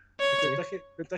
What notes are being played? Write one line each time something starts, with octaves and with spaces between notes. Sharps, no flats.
C#5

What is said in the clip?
Te, traje,